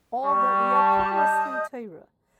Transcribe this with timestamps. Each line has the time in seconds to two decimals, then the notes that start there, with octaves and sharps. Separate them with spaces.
0.24 G3 C#6
0.70 A5
1.16 D#5 D#6 G6